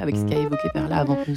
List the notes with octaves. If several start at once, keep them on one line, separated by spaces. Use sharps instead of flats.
G#2
A4
D#5
D#4
D4
C#4